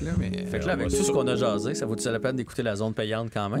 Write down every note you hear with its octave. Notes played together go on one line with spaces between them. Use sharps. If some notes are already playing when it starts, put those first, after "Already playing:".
F#3
G#4
G#4
C#4
G#4
E4
G#3
E4